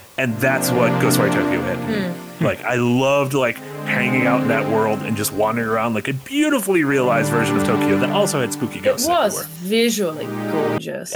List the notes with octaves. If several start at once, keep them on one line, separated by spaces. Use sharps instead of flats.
C3 F3 A#3 D4
D3 G#3 C4
D3 G3 D4
A#2 G#3 D#4 G4